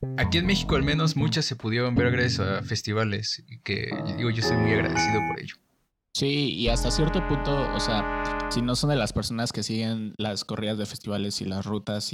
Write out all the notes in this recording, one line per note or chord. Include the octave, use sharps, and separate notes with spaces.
C3
F2 G#3
E1
G#1 C#2 E3 G#3
D#3 E3 C#4
A#2 A3
F#2 A#2 C#3
A1 D#3
E2 E3 F#3 C4 G#4 A6
G#5 F#6 C#7 D7
F1 G#3 D4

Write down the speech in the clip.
aquí en México al menos muchas se pudieron ver gracias a festivales y que digo, yo estoy muy agradecido por ello. Sí, y hasta cierto punto, o sea, si no son de las personas que siguen las corridas de festivales y las rutas